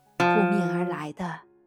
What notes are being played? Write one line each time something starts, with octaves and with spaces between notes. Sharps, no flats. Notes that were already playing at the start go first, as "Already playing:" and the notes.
F3